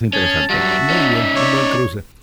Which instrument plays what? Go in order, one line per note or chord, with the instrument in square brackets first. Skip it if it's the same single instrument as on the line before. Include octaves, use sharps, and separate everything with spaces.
[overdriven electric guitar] C#4 [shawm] G#4 [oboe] A5
[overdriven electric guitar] F#2 G3 [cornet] F#4 [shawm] E5
[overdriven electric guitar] C#4 D#4
[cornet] C#5 [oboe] D5